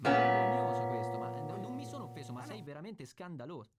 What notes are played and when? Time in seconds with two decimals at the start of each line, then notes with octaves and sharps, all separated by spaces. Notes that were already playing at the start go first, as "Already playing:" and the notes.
0.05 A#2 B3 C#4